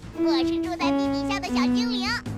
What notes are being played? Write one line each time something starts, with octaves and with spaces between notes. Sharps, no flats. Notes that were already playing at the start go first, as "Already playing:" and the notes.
E4
C#4
B3